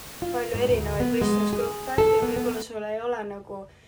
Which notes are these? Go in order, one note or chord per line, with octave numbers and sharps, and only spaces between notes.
F4
G#2
D2
B3
G#3
G#4
A4
B3
B3